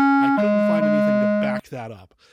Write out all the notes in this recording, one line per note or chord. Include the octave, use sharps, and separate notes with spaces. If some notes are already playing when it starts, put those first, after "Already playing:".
Already playing: C#4
G#3
G#3